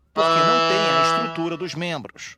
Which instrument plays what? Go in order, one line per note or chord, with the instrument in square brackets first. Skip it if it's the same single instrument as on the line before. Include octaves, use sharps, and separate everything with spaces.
[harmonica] E3 E5